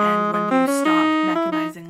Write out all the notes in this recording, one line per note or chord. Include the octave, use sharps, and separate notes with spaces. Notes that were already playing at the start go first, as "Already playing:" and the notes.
Already playing: G#3
G#3
C4
C#4
D#4
E4
D#4